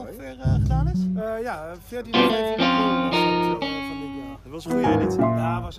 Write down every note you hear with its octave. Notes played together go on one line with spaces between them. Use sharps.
F#1 C2 G#2 D3
B1 D#3
F#3
G2 B2 G3 B3 C4 F4
A3
F3 C4 C#4 F4
F3 D#4 A#4
C#4
E3 B3
A1 D#2 G#2 A#4 G#5
F#3
A#2 E5 C6